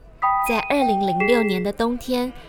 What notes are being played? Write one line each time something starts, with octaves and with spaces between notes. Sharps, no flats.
G5 B5 D#6 B6
D#7
G5
G#4 B6 C7 E7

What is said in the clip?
在二零零六年的冬天，